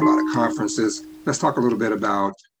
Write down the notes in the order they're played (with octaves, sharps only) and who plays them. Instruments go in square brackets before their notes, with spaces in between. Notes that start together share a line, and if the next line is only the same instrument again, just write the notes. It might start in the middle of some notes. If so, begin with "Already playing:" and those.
[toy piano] D#4 F#4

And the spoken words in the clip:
a lot of conferences. Let's talk a little bit about